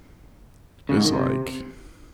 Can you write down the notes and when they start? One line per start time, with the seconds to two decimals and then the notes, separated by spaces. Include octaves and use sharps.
0.89 C#3
0.97 G#2
1.05 D#3
1.12 C3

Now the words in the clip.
It's like,